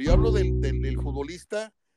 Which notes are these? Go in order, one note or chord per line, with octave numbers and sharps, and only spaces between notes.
B1 D#4